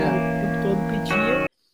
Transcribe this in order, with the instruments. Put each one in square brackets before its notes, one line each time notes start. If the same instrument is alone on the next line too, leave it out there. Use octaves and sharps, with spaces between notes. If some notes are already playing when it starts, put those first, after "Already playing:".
Already playing: [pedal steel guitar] E3 A#3 C#4
D#3 F#3 C#4 F#4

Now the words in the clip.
É. o tempo todo pedia.